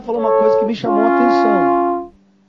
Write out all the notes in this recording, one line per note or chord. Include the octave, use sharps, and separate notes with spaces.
A4 C#5
C#4 F4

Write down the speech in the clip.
falou uma coisa que me chamou a atenção.